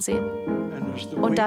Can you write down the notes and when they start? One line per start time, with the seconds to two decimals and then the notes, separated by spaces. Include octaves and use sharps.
0.11 G2 A#4
0.47 E3 G#3 C4
0.82 G2
1.16 E3 G#3 C4